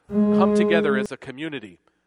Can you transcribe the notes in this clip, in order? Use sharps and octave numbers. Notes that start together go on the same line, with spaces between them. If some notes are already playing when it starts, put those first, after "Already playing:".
G#3